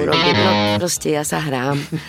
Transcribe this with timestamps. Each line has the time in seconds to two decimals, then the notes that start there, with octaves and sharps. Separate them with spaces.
0.13 E3
0.23 F3
0.34 G#2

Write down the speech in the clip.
urobím. No proste ja sa hrám.